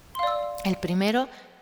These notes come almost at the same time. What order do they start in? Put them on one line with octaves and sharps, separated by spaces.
C6 F5 D5 E6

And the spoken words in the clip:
el primero,